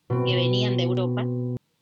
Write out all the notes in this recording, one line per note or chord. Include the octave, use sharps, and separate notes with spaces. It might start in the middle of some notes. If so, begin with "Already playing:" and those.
B2 C4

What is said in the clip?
que venían de Europa